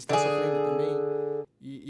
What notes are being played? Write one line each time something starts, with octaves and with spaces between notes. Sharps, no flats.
D3 G#4